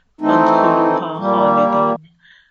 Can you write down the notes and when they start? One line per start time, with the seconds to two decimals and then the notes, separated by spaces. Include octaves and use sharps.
0.21 E3 A3 C4 D#4
1.17 A#2 G3 A#3